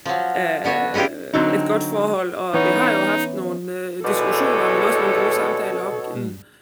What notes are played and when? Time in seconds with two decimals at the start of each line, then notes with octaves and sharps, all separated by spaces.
0.06 F3 F#3
0.64 D3 B3 F#4 C#5
0.94 G#3 C#4 E4 F4 G4
1.33 D3 F#3 C4 D#4
2.53 E3 B3 C#4 D#4
4.05 B2 E3 G3 G#3 A4 C#5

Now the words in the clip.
øh, et godt forhold, og vi har jo haft nogle øh, diskussioner, men også nogle gode samtaler op gennem. Mm.